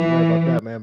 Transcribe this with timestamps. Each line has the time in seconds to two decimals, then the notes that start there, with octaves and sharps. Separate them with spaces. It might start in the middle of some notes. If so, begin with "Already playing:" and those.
Already playing: E3